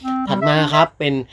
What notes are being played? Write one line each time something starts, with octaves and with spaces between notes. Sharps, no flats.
C4
G3
E5
D4
E5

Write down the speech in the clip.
ถัดมาครับเป็น